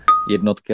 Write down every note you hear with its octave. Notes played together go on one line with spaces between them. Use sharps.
D#6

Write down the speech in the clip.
jednotky